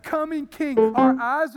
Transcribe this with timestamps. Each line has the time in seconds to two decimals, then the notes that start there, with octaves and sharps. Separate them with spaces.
0.77 A3
0.98 C4